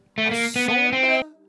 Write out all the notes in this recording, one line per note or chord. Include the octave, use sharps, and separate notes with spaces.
A3
A#3
B3
B3
C4